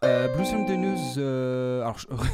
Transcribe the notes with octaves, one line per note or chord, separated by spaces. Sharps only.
C5 D5 D#5
B1 G5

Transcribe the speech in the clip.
Euh, Blues from the News, euh, alors je,